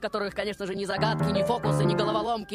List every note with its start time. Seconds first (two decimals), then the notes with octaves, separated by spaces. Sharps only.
0.97 D#2
1.20 E2
1.35 D5
1.63 D2
1.84 F3
2.02 E4